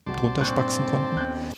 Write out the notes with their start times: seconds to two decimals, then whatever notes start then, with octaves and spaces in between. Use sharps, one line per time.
0.06 C2 F#4 C5 D5 A5
0.40 G2 A#2 C4 C#6 F#6 G6
1.17 D#2 B3 C#4 G5 F#6 G6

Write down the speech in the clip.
drunter spaxen konnten.